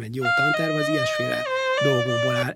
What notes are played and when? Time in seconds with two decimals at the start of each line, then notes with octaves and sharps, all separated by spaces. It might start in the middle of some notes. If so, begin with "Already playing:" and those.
0.23 F5
0.54 D#5
1.47 C5
1.77 D5
2.08 D5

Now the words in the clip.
egy jó tanterv az ilyesféle dolgokból áll